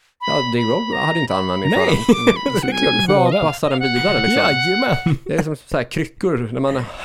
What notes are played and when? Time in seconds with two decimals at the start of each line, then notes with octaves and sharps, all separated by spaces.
0.21 B5
0.57 B5
0.93 A#5
1.28 B5
1.64 A#5
1.88 B5
2.12 D6
2.36 B5
2.63 F#5
2.72 G#5
3.08 F#5
3.26 D#5
3.32 F5
3.63 D#5
3.71 F5
3.80 F#5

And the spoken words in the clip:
Ja, Dave Grohl hade ju inte användning Nej, för den. det är Så klart du får bara ha den. vidare liksom. Jajamän! Det är som så här kryckor, när man